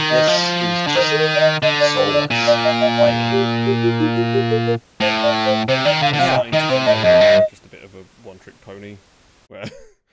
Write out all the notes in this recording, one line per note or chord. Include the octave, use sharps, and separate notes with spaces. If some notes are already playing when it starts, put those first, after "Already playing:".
Already playing: D#3
D#5
F3
D3
D#3 C5
A4
A#4
D5
D#5
D3 D#5
D5
C5
D5
A#2
D5
D#5
D#5
D5
G4
G4
F4
D#4
F4
G4
A4
A#4
A2 C5
D5
C5
C3 C5
D#3 D5
D3 F5
D3
C3 F5
D#5
D#3 D#5
C3 C5
A2 D#5
F2 D#5
G2